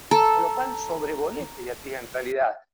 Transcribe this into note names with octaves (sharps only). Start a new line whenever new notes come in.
A4 A#5